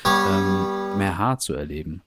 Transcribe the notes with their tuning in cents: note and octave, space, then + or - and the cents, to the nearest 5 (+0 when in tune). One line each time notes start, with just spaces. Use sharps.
G3 +0 B3 -30 C#5 -10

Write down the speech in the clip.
ähm, mehr Haar zu erleben.